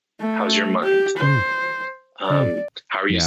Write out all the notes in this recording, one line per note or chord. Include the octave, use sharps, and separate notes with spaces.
A3
G4
C5
D5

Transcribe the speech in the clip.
How's your mind? Hmm. Um, how are you Yeah.